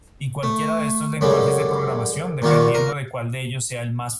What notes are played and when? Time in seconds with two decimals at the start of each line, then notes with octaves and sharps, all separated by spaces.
0.43 A3
1.21 F#2 D3 G3 G#3
2.42 A#2 D#3 G3 F4 F#4
2.74 A#4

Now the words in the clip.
y cualquiera de estos lenguajes de programación dependiendo de cuál de ellos sea el más